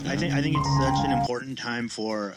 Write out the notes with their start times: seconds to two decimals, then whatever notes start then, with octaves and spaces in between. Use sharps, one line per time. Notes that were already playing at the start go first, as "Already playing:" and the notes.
Already playing: C#3
0.14 C#2
0.35 C#2
0.55 C#2 C6
0.66 A#5
0.76 C#2 G#5
0.87 G5
0.97 G#3 F5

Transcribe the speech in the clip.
I think I think it's such an important time for.